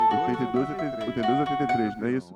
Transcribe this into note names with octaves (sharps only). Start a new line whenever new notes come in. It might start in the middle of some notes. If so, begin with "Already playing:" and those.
Already playing: A4
F#4
F#4
E5
E5
E4
F#4
F#4
F#5